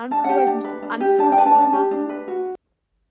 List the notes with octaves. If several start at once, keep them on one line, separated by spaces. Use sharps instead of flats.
D4 A5
G4 F#5
G5
D4
B4
D4
G4
D4 A5
G5
B4
A5
D4
A5
G4
D4
B4
F#4